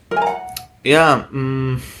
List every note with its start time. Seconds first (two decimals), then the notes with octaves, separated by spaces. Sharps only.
0.11 A#4
0.16 G#5
0.22 A#5
0.27 F#5